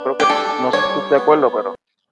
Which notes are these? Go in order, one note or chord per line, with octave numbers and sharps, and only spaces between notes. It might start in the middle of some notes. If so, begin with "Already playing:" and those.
Already playing: B3 D4
G4
D4 A4
G3 C#5
B3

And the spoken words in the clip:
creo que, no sé si tú estás de acuerdo, pero